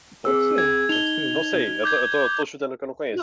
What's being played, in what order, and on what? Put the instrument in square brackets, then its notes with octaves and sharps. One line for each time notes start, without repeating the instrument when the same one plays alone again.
[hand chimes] C4 G#4 E6
[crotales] G#6
[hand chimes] D#4 [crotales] F7 G7
[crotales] D6 G6 G#6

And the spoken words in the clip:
pode ser, pode ser. Não sei, eu tô, eu tô, tô chutando que eu não conheço.